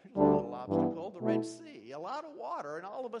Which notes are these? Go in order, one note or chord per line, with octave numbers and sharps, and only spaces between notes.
D2 D3 G3 D4
G2 E3 B3
B2 A3 E4